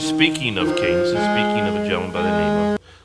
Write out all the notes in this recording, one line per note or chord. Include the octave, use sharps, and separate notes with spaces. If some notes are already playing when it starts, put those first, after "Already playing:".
Already playing: D#3
D#3
F3
G#3
G#3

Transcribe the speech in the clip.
speaking of Cain, this is speaking of a gentleman by the name of